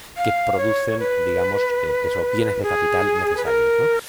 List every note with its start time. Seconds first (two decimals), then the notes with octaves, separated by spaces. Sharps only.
0.17 F5
0.58 C#5
0.99 B4
2.63 G#4
3.37 B4
3.45 A#4